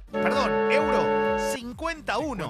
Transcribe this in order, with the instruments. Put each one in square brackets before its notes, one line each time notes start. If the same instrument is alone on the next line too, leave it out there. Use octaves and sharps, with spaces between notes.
[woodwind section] D3 G#3 D4 F#4 A4 [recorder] C#5